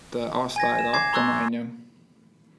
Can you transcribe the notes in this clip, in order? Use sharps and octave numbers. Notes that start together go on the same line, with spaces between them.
G#5 G#6 A#6
E7
D6 G#6 C7
A#5 C6 C#6 E6 F#6 A6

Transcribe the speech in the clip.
aasta aega hakkama, on ju.